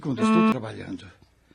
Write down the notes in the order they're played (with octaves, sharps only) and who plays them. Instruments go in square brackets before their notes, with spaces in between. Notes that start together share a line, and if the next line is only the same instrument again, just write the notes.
[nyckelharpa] A3